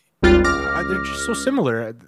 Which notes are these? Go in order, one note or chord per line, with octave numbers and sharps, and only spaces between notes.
G#1 D#2 G3 F4 F#6 A6
C#2 D6 F6 A#6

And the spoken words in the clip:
uh, they're just so similar Uh,